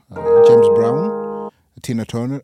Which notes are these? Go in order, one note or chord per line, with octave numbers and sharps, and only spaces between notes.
D#3 G#3 D#4 A#4
G#4
G4
F4 G#4